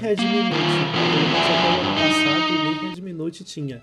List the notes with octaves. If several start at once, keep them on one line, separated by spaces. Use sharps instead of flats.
A#3
D#3 F4
D3 E3 B3 D4 F4 F#4
F2 F3 F#3 D4 E5 G#5
G2
D#4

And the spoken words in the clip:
Redmi Note. É, Pelo né? menos até o ano passado nem Redmi Note tinha.